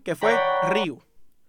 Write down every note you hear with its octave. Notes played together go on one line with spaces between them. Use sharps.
C#5 D5 F#5 G5 A#5 B5